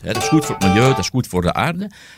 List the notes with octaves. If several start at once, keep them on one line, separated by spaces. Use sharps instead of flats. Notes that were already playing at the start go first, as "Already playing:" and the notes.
F#4
D3 G4
F#3 A3
D3 G4
F#3 A3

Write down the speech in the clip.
Hè. Dat is goed voor het milieu, dat is goed voor de aarde.